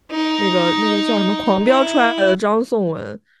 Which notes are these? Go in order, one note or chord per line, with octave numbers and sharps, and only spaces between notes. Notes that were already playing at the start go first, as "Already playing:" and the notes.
D#4
E4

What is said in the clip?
那个那个叫什么《狂飙》出来的张颂文，